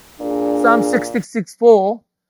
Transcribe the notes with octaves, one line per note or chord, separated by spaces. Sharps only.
A#2 D4 G#4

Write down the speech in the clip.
Psalm 66, 4.